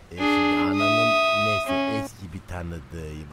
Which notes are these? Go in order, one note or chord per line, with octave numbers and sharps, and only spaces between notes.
D4 G#4
E5 D#6
C#4